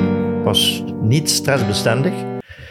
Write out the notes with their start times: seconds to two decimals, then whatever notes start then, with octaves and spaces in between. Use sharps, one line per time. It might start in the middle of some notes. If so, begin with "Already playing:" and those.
Already playing: G2 D3 F#3 A#3
1.56 B2 G3 B3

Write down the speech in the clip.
ik was niet stressbestendig